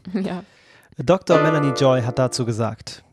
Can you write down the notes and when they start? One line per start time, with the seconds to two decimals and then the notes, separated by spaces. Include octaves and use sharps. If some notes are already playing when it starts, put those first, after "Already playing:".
1.31 D4 F4 A4 B4 D5 D#5